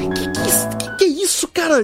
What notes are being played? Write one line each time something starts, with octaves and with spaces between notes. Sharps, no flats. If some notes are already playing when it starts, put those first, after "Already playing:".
Already playing: F#2 D3 F#3
G#6
A1 A2 E3 B3 E4 G#6
F#6